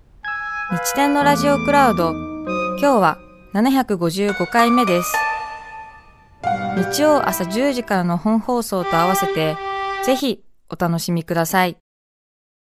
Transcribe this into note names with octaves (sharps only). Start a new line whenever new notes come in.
G#5 E6 G#6
B4 F5
E2 A3 D6
D#4
F#3 C5 D#6
F#5
D6
D#5
A5
G#2 B2 G3 F5 F#5
G4
E4 E5
G4
G4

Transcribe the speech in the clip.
日天のラジオクラウド、今日は 755回目です。日曜朝10時からの本放送と合わせて、ぜひお楽しみください。